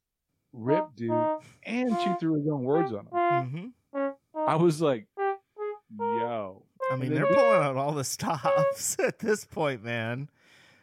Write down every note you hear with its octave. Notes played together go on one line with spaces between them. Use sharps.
D#4
D#4
F4
G4
F4
C#4
D#4
G4
G#4
A#4
C5
C#5
C#5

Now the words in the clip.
ripped dude and she threw his own words on him. hmm I was like, yo. I mean, they're the- pulling out all the stops at this point, man.